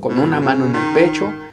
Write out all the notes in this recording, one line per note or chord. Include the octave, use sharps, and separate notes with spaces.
B2
C#3
D#3